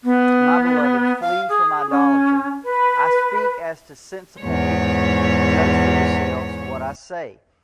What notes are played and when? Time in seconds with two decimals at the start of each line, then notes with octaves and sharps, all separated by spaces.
0.04 B3
1.21 F5
1.49 G#4
1.90 C#4
2.63 B4
4.41 E2 G#2 C#5